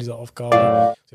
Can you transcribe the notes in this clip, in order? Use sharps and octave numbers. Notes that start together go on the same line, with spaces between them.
F#2 A2 D5 F5